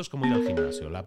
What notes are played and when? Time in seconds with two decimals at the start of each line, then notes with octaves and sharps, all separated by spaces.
0.24 B3
0.35 A#4
0.46 C#5
0.57 G#4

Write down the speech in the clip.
es como ir al gimnasio. La